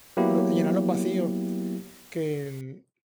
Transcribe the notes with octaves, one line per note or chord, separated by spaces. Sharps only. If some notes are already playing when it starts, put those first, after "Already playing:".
F#3 A#3 B3 E4 G4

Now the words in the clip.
llenar los vacíos que,